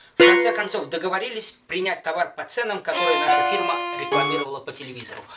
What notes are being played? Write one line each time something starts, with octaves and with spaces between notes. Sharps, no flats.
F4 B4 A#5 C6 C#6
F4 A5
F4 D5 F#5
D3 G#4 C#6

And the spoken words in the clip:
в конце концов договорились принять товар по ценам, которые наша фирма рекламировала по телевизору.